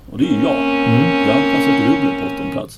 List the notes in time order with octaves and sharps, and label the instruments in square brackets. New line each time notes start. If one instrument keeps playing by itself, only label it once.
[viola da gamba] A#3 C4 C#4